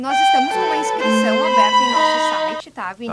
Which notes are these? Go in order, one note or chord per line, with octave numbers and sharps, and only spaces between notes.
G5
F#3 A4 B4
A3 C5
B5
D#4